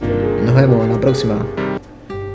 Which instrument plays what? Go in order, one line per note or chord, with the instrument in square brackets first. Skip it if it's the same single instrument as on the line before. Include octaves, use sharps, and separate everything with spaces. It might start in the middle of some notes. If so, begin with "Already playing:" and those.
Already playing: [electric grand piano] C3 D#3 A#3 [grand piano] D4 F4
[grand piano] A#4
G#4
G4
G4
G#4
[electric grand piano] C3 D#3 G3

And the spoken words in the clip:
Nos vemos en la próxima.